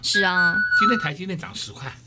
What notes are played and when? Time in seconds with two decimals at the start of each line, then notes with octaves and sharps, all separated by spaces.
0.15 G#6
0.36 F#6
0.71 F#6
0.80 E6